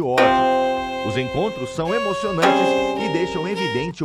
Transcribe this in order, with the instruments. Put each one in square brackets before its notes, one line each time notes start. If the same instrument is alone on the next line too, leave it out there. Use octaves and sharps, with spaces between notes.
[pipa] C3 F3 C4 [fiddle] C5
[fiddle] C#5
[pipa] C3 G3 C#4 G#4 [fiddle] C5
[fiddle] A#4
A#4